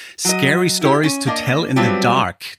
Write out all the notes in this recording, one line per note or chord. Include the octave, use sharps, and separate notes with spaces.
F#3 D#5
E4 G4
C#4
A#3 D4 D#5
F#3 G3 B3 C4 D4 F4